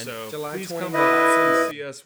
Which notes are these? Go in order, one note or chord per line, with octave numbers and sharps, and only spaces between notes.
E4 B4 D#5